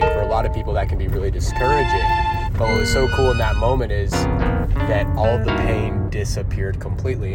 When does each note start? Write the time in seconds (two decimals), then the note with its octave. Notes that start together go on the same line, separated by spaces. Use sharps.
0.01 A4 A#4 D#5 A5
1.50 F4 A5
2.65 G3 A#3 F#6 C7
3.11 D#6
4.12 F2 C#3 B3 F4 A#4
4.39 F2 A#2 D#3 F3 A#3 B3
4.76 C#3 D4
5.24 A3
5.48 G2 A#3 D#4 E4 F#4 F5